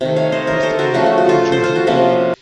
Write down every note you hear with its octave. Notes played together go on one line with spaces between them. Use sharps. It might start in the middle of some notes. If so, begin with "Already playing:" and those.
C3 D#3 A3
C#5 F5
C5 D#5
A#4 C#5
A4 C5
F#4 A#4
C#3 F3 A3 F#4
F#4
F#4
F4 A4
A4 C5
F4 A4
F#4
C3 F3 A#3 C#4